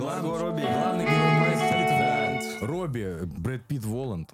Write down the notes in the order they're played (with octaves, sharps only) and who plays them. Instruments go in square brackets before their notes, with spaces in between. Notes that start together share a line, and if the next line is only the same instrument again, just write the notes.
[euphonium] A3
[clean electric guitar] A#3 D4 F#4
[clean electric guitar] D#2 [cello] F#4 G#4
[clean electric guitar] F#4 [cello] F#5